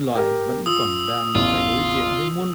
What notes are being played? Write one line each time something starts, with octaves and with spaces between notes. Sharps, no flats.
G4 A#4
F4 D#6 E6
A1 E2 F4